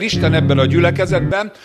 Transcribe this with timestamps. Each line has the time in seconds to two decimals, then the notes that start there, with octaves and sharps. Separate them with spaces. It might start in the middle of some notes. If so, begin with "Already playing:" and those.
0.13 G2 C#3 F3
1.09 B2 D3 D#3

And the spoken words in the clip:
Isten ebben a gyülekezetben,